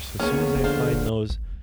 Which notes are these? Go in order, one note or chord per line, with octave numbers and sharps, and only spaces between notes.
F2 A#3 B3 C#4 G#4 C#5
D3 F4 C5